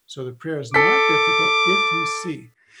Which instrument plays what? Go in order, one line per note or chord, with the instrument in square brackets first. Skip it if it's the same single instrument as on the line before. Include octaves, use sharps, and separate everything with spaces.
[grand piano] A4 B6 [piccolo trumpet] D6